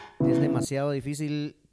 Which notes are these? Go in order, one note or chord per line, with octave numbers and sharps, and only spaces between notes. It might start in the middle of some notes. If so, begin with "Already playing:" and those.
C#3 E3 B3 E4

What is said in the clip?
es demasiado difícil